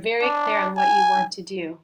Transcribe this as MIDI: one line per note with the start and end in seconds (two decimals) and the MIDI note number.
0.22 0.69 62
0.77 1.25 80